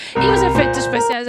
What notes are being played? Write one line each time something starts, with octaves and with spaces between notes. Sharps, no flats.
C2 A#4
G4
A#4
A#2 C5
C5
A#4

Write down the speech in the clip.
E os efeitos especiais